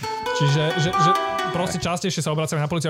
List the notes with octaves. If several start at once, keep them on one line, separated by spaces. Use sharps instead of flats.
A4
B4
F#4
F#4
G4
E4
F#4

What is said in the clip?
Čiže že, že proste častejšie sa obraciame na policiu.